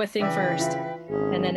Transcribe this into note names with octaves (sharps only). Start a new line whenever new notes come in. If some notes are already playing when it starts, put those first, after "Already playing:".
C#3 E3 D4 B4 D5 E5 G5
E4 F4
G#1 C#4 G#4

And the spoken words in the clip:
a thing first and then